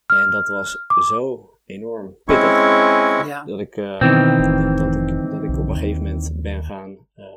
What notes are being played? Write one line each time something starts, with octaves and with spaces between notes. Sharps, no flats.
F6
D6
G#3 C4 C#4 E4 C#6
B2 D#3 E3 B3 C4
F1 F2 A2
B1 D3
D#2